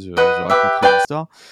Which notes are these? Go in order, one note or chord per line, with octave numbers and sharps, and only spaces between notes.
B4 D#5 F#5
G4 B4 E5
B4 D5 G5